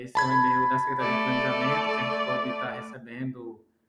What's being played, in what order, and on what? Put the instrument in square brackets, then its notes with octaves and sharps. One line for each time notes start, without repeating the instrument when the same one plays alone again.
[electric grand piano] A5 B5 G#6
[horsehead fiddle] A3 D5 [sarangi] A4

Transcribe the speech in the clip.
Esse é o e-mail da Secretaria de Planejamento que a gente pode estar recebendo